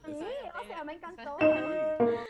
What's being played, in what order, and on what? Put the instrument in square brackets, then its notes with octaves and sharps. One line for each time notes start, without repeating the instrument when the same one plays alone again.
[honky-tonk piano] D#4 E7
A#3